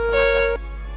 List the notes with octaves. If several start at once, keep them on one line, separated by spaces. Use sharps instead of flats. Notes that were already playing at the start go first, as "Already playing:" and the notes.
Already playing: A#4
C#5